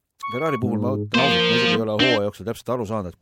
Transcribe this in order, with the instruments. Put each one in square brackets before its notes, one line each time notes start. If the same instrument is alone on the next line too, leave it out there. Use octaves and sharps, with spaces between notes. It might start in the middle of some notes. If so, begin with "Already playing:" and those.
[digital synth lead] C#6
G#2
[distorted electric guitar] F3 C5 [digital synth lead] A#3
[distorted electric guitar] C4 [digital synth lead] D4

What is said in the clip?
Ferrari puhul ma ütlen ausalt, ma isegi ei ole hooaja jooksul täpselt aru saanud, et